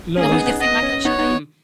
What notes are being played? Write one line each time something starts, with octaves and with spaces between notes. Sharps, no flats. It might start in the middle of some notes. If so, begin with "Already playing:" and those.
C#4 G#4
B3 D#4
B3 D#4
B3 D#5
C#4
B3 D#4 C#5
B3 D#4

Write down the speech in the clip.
לא, אנחנו לא- מתייחסים רק לשירים,